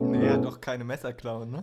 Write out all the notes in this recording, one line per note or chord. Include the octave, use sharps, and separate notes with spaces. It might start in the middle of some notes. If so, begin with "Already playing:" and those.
Already playing: B2 A3 C#4
E4 G#4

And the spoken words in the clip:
Naja, äh, doch keine Messer klauen, ne?